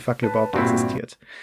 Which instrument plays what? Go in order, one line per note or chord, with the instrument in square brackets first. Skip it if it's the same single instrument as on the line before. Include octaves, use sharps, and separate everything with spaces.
[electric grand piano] B4 A5
[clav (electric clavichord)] G2 C4 E4 [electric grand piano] A#2 F#4